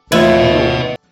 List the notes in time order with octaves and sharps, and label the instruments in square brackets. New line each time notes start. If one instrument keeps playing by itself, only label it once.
[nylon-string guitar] D#2 F4 [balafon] E3 A3 [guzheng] E4 [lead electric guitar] B4 D#5